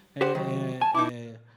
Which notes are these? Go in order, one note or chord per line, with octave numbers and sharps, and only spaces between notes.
G4 C5 F#5
D#3 F#3
G#5 A5
D#4 E4 D6